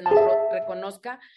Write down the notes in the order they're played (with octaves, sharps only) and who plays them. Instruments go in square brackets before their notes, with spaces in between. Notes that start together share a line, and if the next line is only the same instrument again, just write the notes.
[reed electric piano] A5
G#4
E5